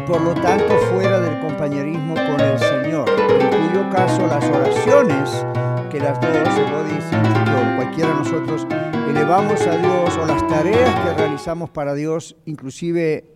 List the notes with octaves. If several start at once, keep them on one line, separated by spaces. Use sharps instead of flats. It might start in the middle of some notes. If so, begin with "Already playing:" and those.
Already playing: C#3
F2 E4
F2 E4
G4 A4
F#3 G#4 A#4
A4 B4
A#2 A#4 C5
A#2 C5 D5
C4
G3
G3
C4
C4 C5 D5
A#2 C#5 D#5
D#4 C5 D5
D#4
G3 A#4 C5
A4 B4
C4 G#4 A#4
G4 A4
G3 F#4 G#4
C4
B2 E4 F#4
D#4 F4
B2 D#4
E4
B3 D#4 F4
F4 G4
B2 F#4 G#4
G4 A4
F#3 A4 B4
B2 F4 G4
B2
B2
F#3
B2
C4 D#4 F4
D#4 F4
G3 F4 G4
F#4 G#4
G3
E3
A2 D#4 F4
E4 F#4
A2 F4 G4
F4 G4
C4
G3
C3 E4 F#4
C3 E4
C3 E4
D#3 D#4 F4
A#3 E4 F#4
G3 F4 G4
D#3 F#4 G#4
G4 A4
D#3 F#4 G#4
F#4 G#4
D3 F4 G4
F#2 E4 F#4
F#2 E4
F3
F#2 E4 F#4
F#4
F#2 F4 G4
F#4 G#4